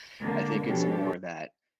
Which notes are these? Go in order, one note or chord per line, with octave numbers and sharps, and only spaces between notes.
D3 G#3 A#3
B2 F3 C#4 D4 G4 A4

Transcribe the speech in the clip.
I think it's more that